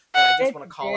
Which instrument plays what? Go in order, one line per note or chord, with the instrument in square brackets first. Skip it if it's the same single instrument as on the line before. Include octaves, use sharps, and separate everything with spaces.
[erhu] F#5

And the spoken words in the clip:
that I just It's want to call